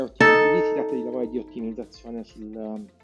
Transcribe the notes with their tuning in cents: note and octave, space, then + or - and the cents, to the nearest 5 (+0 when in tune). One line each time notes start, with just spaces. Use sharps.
D#4 +0 A4 +0